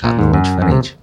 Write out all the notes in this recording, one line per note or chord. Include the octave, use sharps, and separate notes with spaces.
A#2
G#2
F#2
F#2
C3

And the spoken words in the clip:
Cada um é diferente.